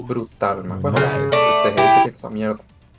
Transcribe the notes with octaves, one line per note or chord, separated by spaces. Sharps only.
C#3
A3 D5
E4 G4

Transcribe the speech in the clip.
es brutal, man. Mm. Bueno, el CGI que tiene esa mierda.